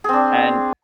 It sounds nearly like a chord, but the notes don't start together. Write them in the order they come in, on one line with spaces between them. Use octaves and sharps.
G#4 C4 D4